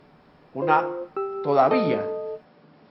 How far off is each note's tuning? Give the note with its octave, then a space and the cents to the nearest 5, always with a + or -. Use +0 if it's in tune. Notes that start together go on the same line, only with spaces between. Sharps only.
F4 +0 C5 +0
G4 +0 E6 +0
A4 +0 D#5 -5